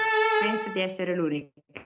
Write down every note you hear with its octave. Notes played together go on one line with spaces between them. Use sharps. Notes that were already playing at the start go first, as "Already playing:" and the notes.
Already playing: A4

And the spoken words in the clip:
Penso di essere l'unica